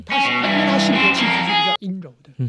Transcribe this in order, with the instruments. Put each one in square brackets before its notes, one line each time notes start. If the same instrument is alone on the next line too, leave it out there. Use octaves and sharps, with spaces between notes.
[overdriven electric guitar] C#4
B2
G2 E3
F#2 C4
F2 A#3
G#4